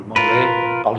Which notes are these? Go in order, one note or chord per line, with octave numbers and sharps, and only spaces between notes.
F4 A#4 B4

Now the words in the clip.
irmão lê, Paulo